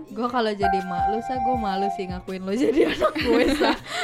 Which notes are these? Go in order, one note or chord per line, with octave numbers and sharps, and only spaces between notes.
F5 G5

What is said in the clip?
gue kalau jadi mak lu sa gue malu sih ngakuin lo jadi anak gue sa